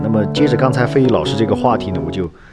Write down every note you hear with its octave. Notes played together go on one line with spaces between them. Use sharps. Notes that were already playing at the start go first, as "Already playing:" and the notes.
Already playing: D3
A3
D3 B4
C#4
E4
F#3
C#3
B3
F#2
C#3